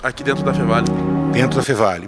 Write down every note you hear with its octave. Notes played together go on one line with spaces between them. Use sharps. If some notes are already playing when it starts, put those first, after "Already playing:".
D#2 D#3 F#3 C#4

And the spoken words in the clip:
aqui dentro da Fevale? Dentro da Fevale.